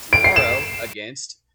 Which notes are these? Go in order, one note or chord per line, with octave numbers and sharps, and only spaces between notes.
D7
C7
E7